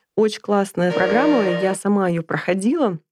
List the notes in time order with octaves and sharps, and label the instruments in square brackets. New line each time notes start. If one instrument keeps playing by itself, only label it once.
[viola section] D#3 F3 [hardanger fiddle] A#4 [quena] D5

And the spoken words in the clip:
Очень классная программа, я сама ее проходила.